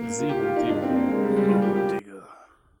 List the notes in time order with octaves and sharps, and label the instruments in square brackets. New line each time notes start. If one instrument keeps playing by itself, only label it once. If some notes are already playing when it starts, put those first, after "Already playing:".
Already playing: [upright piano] A#3
F4
G4
F4
D#4
D4
C4
A#3
G#3
G3
G3
F4
G4
G4